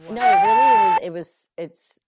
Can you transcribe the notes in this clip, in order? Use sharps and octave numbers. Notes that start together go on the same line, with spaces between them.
F#5
G5
A5